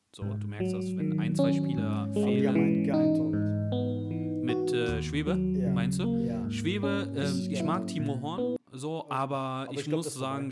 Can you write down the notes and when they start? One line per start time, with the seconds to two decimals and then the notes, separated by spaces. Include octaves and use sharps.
0.22 G#2
0.60 F#3
1.00 D#3
1.39 C#4
1.77 G#2
2.16 G#3
2.55 E3
2.94 D#4
3.33 G#2
3.72 B3
4.11 E3
4.49 F#4
4.88 D#2
5.27 F#3
5.66 C#3
6.04 A#3
6.44 G#2
6.83 C#4
7.22 F#3
7.60 E4
8.00 A#2
8.38 B3